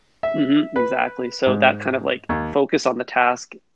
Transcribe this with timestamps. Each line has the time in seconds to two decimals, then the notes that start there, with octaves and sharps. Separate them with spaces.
0.23 E5
0.76 B4
1.47 G#2
2.29 D#2